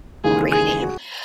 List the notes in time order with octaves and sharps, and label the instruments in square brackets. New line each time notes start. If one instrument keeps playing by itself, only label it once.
[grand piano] D#2 C#3 E3 G#3 D#4 [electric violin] G#4
[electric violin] G#4
[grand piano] F#4